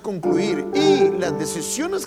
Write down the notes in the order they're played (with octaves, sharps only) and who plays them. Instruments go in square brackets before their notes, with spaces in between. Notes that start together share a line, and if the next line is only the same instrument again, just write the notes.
[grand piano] D3 G3 D4 A4 [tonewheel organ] F4
[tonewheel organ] F4
[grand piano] D3 G3 D4 A4 [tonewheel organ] G4
[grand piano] D3 G3 D4 A4